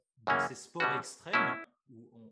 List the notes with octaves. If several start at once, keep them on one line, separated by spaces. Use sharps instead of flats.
F#2 C#3 E3 A#3 C#4
B2 G3 C#4 F#4
B2 F#3 A#3 C#4 E4